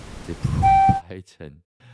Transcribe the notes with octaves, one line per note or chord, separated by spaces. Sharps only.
G5